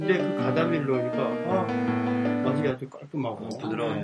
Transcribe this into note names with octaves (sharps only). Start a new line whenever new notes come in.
G3
D4
B2
B2
B2
D#4
A#3
A#3
A2
B3
A2
B3
D4
D3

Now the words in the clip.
근데 그 가자미를 넣으니까 아 맛이 아주 깔끔하고 어, 부드러운.